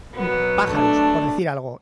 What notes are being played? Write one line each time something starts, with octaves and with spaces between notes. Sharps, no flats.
B2 F#3 B3
A3 D4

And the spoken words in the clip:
pájaros, por decir algo.